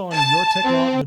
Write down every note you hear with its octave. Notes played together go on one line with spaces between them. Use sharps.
A5
C4